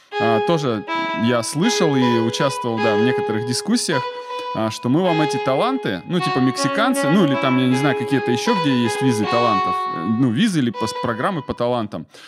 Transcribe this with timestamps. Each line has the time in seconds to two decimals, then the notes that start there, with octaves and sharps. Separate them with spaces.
0.12 G#4
0.88 E4
1.63 G#4
2.02 B4
2.39 B4
2.78 G#4
3.92 B4
4.30 B4
5.05 G#4
6.19 F#4
6.58 C#4
6.95 C#4
7.34 E4
7.71 G#4
8.09 G#4
8.47 B4
8.85 G#4
9.23 F#4
10.75 B4